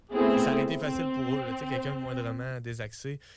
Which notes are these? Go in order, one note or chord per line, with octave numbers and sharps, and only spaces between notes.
A3 B3 C4 E4 G#4
C4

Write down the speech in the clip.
Ça aurait été facile pour eux. Quelqu'un de moindrement désaxé,